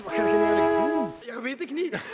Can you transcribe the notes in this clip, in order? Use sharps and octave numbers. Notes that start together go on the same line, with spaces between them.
E4 G#4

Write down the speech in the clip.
Wat ga je nu eigenlijk doen? Ja, weet ik niet.